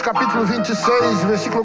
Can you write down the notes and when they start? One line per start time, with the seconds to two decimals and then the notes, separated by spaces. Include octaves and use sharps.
0.15 G#5 A#5 C6 D6 E6 F6
0.36 G2
0.58 D#5
0.83 C6 D6 D#6
1.00 A2 E4 D#5 C6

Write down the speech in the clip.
capítulo 26, versículo